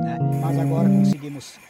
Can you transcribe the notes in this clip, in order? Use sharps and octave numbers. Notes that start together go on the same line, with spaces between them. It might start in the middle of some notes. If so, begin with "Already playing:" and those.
Already playing: E3 A#3 F5
C#3
C#4
G3